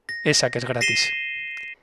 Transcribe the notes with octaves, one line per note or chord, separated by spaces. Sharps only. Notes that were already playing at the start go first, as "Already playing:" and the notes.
A#6
A#6 C7 D#7 E7 G7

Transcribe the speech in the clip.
esa que es gratis.